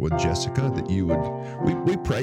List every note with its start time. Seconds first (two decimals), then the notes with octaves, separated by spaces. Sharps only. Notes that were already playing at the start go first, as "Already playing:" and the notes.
0.11 C3 F3 C4 F5
0.60 A#2 G3 C4
1.09 C3 A#3 D5
1.58 D3 F3 C4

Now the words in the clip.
with Jessica that you would, we, we pray,